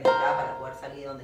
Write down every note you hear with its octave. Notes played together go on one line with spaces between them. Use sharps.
A#4 C5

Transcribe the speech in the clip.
necesitaba para poder salir de donde